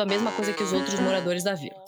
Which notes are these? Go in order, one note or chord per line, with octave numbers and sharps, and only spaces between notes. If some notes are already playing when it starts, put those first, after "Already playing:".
G#2
F#2
E3
D#3
C#3 C#4
B3